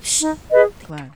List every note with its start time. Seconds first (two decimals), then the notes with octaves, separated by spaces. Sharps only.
0.20 D#4
0.51 G#4 B4 D#5